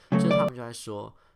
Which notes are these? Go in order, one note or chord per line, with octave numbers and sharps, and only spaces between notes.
C#3 F#3 A3
D5